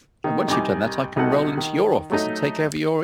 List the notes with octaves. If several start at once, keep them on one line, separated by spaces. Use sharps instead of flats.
D#3
C2 G3 D#4 G#5 D6
C2 B2 D#4 F#4 A4 F#5
D#3
F#3 A3 D#4